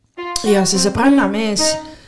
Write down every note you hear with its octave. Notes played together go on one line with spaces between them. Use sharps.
F4
F#4
C4
C#4
D#4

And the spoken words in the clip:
ja see sõbranna mees,